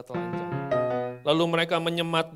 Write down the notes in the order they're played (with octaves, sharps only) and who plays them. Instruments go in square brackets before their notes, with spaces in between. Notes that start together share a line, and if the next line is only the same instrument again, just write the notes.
[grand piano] F3
F3
C#3
[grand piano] B2 [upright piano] D#5
[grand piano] B3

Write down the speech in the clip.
telanjang. Lalu mereka menyemat